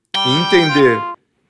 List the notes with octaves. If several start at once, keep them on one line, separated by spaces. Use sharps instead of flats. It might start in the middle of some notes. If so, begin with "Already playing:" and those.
G3 G5
F4